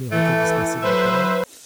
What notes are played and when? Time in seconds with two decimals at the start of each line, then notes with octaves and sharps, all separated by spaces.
0.12 E3 A3 A4
0.82 F#3 B4 C5 E5